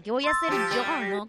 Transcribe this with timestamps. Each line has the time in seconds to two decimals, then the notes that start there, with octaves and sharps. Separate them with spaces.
0.24 C6 E6 A6
0.48 F3 G4
0.71 G3
1.01 A#6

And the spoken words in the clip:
¿Qué voy a hacer yo, no?